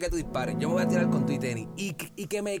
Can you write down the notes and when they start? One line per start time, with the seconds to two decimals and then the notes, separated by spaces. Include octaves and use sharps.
0.15 A2 C3 E3 F#3 A3 B3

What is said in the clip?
que tú dispares. Yo me voy a tirar con tu y tenis. Y, y que me